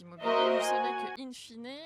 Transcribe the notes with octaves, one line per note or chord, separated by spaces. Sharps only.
A#3 F#4 A#4 C5 D#5 E5
F#4 G#5